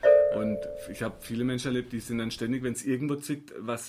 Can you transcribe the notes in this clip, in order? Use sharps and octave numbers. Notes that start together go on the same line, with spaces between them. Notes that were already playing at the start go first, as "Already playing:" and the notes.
A4 A#4 C5 D5 E5